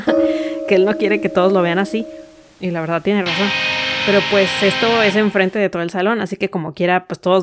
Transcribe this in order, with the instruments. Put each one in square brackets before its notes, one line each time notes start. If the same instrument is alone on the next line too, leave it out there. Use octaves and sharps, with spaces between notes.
[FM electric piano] D#4 E4 C#5 D#5
[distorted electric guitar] C4 D#4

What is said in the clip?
que él no quiere que todos lo vean así, y la verdad tiene razón. Pero pues esto es enfrente de todo el salón, así que como quiera, pues todos